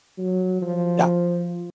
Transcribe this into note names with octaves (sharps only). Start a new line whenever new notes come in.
F#3
F3